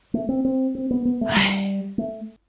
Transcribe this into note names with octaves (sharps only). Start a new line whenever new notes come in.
A3
C4
C4
C4
B3
B3
A3
G3
A3